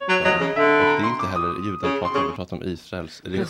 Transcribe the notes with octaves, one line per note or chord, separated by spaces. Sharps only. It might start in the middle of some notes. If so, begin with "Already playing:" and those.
Already playing: C#5
F#3
F#3 D#5
C#3
D3 E5
B5
A#5
C6
D6
D#6
C#3
C6
C#3 C#6